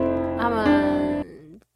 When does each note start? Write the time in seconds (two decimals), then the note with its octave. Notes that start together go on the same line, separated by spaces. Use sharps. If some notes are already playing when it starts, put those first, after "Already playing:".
Already playing: F1 F2 C4 E4
0.66 D4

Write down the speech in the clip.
他们